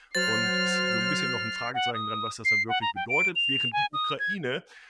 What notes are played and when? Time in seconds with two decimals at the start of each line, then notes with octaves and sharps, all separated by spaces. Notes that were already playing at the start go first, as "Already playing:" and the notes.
0.15 F#3 C5 F6 A6 C7
1.74 F#5
1.94 D#6
2.45 C7
2.69 F#5
2.82 A#5
2.96 G5
3.09 D7
3.36 F7
3.73 G#5
3.93 D#6
4.19 G#6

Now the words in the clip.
und ist so ein bisschen noch ein Fragezeichen dran, was das dann wirklich bedeutet, während die Ukraine